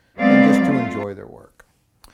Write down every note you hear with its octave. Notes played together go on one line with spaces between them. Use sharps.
F#3 G#3 B3 C4 D5 F5
A3 F4